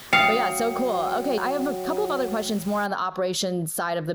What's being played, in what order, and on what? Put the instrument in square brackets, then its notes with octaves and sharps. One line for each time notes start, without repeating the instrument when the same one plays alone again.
[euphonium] F#3 [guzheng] F5 [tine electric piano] G5 [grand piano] D#6 C7 C#7